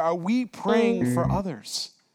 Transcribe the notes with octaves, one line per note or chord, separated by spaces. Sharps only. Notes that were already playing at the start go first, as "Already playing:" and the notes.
A#3
B2
C2